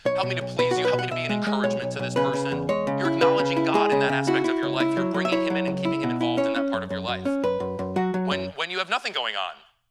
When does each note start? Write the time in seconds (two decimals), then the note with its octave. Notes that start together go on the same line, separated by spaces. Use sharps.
0.05 B1 C#5
0.23 B2
0.41 B1
0.58 B2 B4
0.71 F#4
0.76 B1
0.85 B4
0.93 B2
0.99 F#5
1.11 B2 E5
1.29 G#3
1.47 G#3
1.64 B1 C#5
1.82 B1
1.99 B1
2.16 C#3 B4
2.33 C#3
2.52 E2
2.69 G#3 C#5
2.87 C#3
3.05 E4
3.21 C#3 B4
3.39 C#3
3.56 E4
3.74 G#3 G#4
3.92 C#3
4.09 C#3
4.27 E4 F#4
4.44 E4
4.63 C#2
4.80 E4
4.97 F#3
5.14 F#3
5.25 E5
5.32 E4 C#5
5.50 F#3
5.67 C#2
5.85 E4
6.03 B2
6.21 E4
6.37 C#4 C#5
6.56 C#4
6.74 F#2
6.90 F#2
7.08 F#2
7.25 C#4
7.44 F#2 B4
7.60 F#2
7.79 F#2
7.96 F#3 F#4
8.14 F#3
8.31 F#2